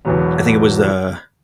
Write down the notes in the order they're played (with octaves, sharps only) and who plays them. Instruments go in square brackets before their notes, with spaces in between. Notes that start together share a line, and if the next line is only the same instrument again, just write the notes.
[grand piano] E1 E2 B2 F#3 B3